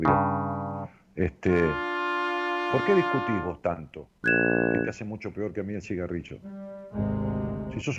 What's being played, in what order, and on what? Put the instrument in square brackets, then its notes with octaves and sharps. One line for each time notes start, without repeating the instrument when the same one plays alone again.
[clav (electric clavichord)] G2 C#3
[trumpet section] D4 F4
[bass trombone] A#1 [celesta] F#6 G#6 E7
[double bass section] G3
G#1 D2 C3 G#3